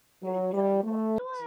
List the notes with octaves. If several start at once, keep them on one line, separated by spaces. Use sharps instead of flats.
F#3
G3
A3